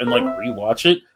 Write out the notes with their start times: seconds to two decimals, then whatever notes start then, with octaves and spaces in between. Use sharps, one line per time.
0.07 A#4
0.14 B4
0.20 C4
0.26 E5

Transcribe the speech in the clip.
and like rewatch it.